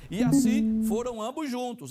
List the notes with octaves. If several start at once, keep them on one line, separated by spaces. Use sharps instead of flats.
B3
D#3
C#4
B3
A3